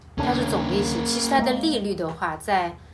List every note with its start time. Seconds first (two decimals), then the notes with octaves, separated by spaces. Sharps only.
0.18 D#2 C#3 A#3 C#4 D4
1.39 G#3 A#3